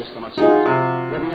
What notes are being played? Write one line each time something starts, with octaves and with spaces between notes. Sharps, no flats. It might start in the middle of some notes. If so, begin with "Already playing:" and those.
D#4 F4 F#4 G#4
C3